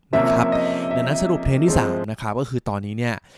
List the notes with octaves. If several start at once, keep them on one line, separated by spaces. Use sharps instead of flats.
C3 F3 A#3 C#4 E5
D#5
E5
F3 G#3 C4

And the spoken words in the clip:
นะครับ ดังนั้นสรุปเทรนด์ที่3นะครับก็คือตอนนี้เนี่ย